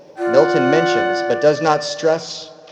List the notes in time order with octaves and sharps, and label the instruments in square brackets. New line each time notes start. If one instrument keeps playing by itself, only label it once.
[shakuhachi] F4 [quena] D5 [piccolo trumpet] F#5